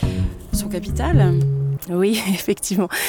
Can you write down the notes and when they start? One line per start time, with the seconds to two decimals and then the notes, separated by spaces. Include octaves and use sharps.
0.03 F#2
0.24 F4
0.53 G#3
0.89 D2
1.13 C#3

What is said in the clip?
son capital. Oui, effectivement.